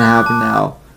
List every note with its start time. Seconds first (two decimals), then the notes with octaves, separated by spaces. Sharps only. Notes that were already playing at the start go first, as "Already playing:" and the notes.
Already playing: D6 F#6
0.26 A5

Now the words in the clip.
to happen now?